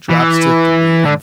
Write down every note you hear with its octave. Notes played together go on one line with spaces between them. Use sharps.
E3
D3